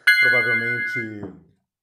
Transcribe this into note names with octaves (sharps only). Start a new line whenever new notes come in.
F#6 G#6 C7